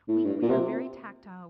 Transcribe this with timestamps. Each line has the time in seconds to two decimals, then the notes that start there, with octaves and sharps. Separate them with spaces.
0.08 A2
0.25 G2
0.42 A#2
0.50 C3